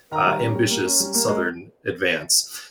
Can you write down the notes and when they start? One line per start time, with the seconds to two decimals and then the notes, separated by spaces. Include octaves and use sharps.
0.11 D#3 A#4 A#5
0.27 G3
0.42 C#4
0.55 G3
0.70 A#3
0.85 C#4
1.00 G3
1.14 A#3
1.29 G#3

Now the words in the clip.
uh, ambitious southern advance.